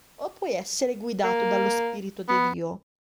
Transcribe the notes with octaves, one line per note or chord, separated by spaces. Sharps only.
A#3
B3